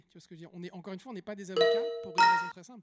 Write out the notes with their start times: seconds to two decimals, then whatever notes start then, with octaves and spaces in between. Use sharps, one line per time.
1.57 A#4 E5
2.18 A#5 F6 A#6